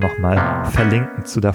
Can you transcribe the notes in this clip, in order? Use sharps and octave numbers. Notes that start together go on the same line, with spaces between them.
G#4
F2 A2 C3 F3 A#3 B3
A#3 B3 C#4 D#5 E5 F#5